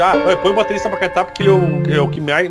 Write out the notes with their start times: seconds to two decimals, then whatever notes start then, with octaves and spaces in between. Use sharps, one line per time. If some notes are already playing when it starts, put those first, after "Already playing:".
0.13 D4 A#4 C5 C#5 A5 C#6
1.41 D3 F3 C5